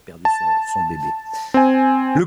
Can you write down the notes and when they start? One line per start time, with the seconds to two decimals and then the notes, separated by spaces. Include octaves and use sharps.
0.25 A5
1.54 C4 G#5